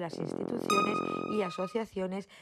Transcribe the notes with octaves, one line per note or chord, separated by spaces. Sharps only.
F1
D#6